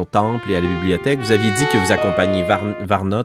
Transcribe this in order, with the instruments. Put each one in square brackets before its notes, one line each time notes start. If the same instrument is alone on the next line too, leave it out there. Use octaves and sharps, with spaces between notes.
[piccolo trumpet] F4
[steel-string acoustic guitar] G4
[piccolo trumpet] F#4
[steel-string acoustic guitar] G#4 A4
[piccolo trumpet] F4 [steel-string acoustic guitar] D#5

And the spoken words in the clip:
au temple et à la bibliothèque? Vous aviez dit que vous accompagniez Var- Varnot